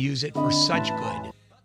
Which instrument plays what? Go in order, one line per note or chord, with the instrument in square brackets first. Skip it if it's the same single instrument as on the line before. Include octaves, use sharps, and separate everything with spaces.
[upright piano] D3 C4 D#5 [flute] B5
[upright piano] A1 [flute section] B4 A5 C6 [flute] E5
[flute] G#5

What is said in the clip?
use it for such good